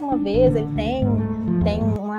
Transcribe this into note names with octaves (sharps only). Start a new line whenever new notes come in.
D4
A1
D3
D2
G#2
A3
F3
E2
G#2